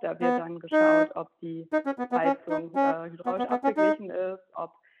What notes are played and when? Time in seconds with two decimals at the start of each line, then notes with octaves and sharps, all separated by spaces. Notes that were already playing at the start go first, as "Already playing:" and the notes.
0.22 B3
0.72 D#4
1.73 D#4
1.86 C#4
1.98 B3
2.12 B3
2.24 C#4
2.50 D#4
2.75 C#4
3.26 B3
3.38 B3
3.50 B3
3.64 C#4
3.77 D#4